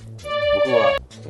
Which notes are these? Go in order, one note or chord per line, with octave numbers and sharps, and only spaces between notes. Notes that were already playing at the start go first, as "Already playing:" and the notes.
D5
C#5